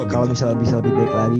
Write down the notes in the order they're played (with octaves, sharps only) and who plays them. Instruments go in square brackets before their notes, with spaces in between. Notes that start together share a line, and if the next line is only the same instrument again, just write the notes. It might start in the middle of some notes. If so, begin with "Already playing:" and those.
Already playing: [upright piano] D#4
D#3
D#3
C3
D#3
D#3
C3 G4
C3 G#4
D5
D#3